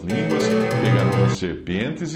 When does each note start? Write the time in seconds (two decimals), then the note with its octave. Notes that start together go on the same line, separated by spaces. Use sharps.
0.10 F#3 A3
0.30 G3 B3
0.40 F#3 A3
0.50 F#3 A3
0.60 D#3 F#3
0.71 C3 E3
0.85 B2 D#3
0.99 C3 E3
1.12 B2 D#3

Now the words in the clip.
línguas, pegarão nas serpentes,